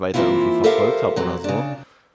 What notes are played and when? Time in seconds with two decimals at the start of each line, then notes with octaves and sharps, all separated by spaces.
0.14 E3 A#3 C4 E4 F4
0.64 G4 A4 A#4 C5 E5 F5
1.16 F2 F#3 C4
1.44 C#3 D4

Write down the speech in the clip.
weiter irgendwie verfolgt habe oder so